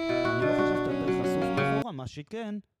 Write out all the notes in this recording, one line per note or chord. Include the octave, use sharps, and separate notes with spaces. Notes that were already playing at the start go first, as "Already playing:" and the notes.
Already playing: E4
B2
F#4
B2 D4
F#4
F#4
F#3 C#4
F#3
F#3
A#3
C#3